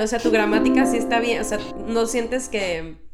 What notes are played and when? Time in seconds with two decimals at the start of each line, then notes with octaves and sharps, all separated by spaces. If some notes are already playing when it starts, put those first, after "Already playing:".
0.24 E4 G4
0.53 C4 E4
0.80 D4 F4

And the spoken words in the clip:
O sea, tu gramática sí está bien, o sea, ¿no sientes que